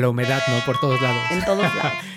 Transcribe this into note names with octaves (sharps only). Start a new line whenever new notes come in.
C#4 E5
E5
C#6
C#6
E4 C#6
A5
A5
E5
F4 C#6
E5